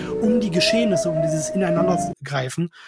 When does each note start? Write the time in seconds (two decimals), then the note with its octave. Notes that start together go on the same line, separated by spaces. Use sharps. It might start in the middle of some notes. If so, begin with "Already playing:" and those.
Already playing: E2 C3 D#3 F#3
0.08 A4
0.24 B4
0.55 D#5
0.67 E5
0.79 D#5
0.92 E5
1.04 D#5
1.17 E5
1.28 D#5
1.68 D#5
1.76 F2 D3 G3 E5
1.92 F5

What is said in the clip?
um die Geschehnisse, um dieses Ineinandergreifen